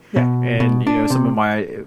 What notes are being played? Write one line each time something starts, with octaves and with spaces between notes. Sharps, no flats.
B2
B2
D4
C3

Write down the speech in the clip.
Yeah. And you know some of my